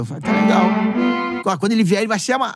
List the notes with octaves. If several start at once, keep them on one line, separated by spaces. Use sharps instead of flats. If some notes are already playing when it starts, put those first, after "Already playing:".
G3 A3
B3 F4